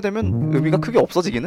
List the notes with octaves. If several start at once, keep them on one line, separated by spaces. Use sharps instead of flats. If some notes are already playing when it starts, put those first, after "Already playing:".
F#2
A#2
D#3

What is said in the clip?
되면 의미가 크게 없어지긴